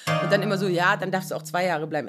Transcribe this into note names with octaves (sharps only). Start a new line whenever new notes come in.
D#3 D#4 C#5 D5 F5 G5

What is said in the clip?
Und dann immer so, ja, dann darfst du auch zwei Jahre bleiben.